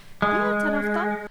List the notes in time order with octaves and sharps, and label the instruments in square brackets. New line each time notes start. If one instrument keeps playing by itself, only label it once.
[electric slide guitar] G#3